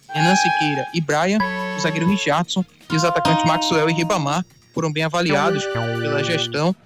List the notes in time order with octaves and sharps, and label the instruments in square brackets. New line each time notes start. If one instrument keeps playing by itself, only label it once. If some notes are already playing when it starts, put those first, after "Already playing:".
[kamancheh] G5 G#5
[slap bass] F#3 [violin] A4 C#5 [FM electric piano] B5 [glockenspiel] G#6
[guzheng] F4
D#4
[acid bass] G3 [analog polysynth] G4 D5 F#6
[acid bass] A#2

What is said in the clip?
Renan Siqueira e Brian, o zagueiro Richardson e os atacantes Maxwell e Ribamar foram bem avaliados pela gestão